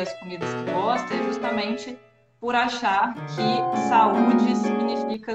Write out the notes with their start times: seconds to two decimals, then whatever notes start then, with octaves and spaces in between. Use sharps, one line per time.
0.07 E5
0.41 B2 A4
0.67 F#3 D4 E5
0.95 C6 E6 A6 C#7
1.10 A3 A#3 C4 G#4
1.42 G#4 D5 E5 B6
3.15 D3 D#3 D4
3.37 C3 F4 C5 F#5
3.72 G#2 A3 C#4 A4 D5
4.13 A#3 B3 F#4 D#5 F5 G5
4.29 G#3 F#4 A#4
4.63 C#4 D4 G#4 C#5 D5